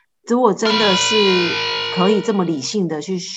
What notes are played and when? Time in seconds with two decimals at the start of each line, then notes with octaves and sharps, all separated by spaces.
0.66 A#4 B5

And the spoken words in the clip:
如果真的是可以这么理性的去